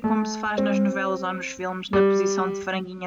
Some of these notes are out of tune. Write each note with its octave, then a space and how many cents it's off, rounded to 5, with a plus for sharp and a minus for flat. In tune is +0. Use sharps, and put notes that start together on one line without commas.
A3 -30
C4 +20
G3 +5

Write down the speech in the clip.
como se faz nas novelas ou nos filmes, na posição de franguinha